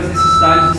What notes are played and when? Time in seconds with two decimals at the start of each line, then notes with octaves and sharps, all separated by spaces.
0.15 E6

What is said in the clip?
as necessidades de